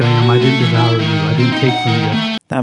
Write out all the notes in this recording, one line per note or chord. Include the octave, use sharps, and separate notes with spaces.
D3
F#4
A3
E3
E4
D#3
C4
D#4
F#5
D#3
A3